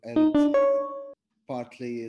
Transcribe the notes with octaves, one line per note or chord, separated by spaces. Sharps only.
D#4
D4
C#5